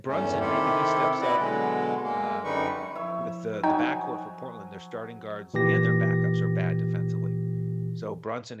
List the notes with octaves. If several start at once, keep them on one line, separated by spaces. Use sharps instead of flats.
E2 G2 A3 C#4
C3 D#3 C4 E4 G4 A4
E4 F#4 G4 B4 D5 D#5
B2 D3 F#3 G#3
G#3 A#3
F#2 D3 G3 D#4 B4 C#6
F3 E4 C#5 E6
F#3 D#4 G5 G#5 D#6
A#2 E3 G4 A#6